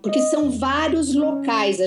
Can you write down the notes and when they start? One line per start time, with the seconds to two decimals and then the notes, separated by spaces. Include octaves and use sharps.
0.09 D#5
0.43 E2
1.17 C#4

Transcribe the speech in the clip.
porque são vários locais. A